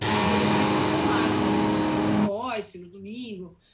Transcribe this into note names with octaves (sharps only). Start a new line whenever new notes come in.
G#2 B2